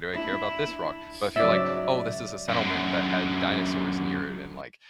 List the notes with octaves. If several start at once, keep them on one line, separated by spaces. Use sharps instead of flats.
D4 E4
G#2 C#3 F#3 D5 E5
F#2 D3